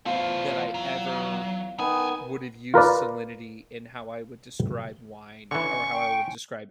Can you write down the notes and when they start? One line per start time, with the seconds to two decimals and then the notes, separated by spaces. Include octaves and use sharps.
0.06 E2 A3 F4 C5
0.74 F#3
1.79 D#2 D#3 B3 G#5
2.74 F4 A#4 B4 D5
5.51 D3 E3 C#4 C6 C#6
5.92 G5